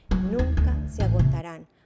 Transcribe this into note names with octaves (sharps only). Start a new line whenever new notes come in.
F#3
D#2
D2
A1
C3